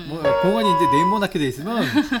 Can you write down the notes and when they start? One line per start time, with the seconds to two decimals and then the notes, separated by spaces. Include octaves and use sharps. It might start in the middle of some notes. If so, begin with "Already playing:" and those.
0.25 A#4 C#5
0.64 B5